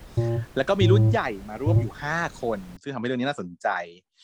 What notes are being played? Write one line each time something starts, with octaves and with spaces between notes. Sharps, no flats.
A#2
A2
A2
A#2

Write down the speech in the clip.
แล้วก็มีรุ่นใหญ่มาร่วมอยู่ห้าคน ซึ่งทำให้เรื่องนี้น่าสนใจ